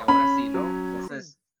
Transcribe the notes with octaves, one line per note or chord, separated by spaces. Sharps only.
C#4 B5
F#3